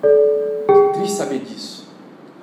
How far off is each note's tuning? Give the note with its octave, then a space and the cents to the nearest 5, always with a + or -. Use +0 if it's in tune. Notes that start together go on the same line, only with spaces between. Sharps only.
A4 -30 D5 -15
G#4 -40 G5 -20